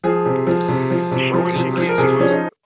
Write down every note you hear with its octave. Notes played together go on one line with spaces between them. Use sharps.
F3 G#4
C3
F3
C3
F3
C3
F3
C3
F3
A#4
C3 G#4
F3 C#4
D#4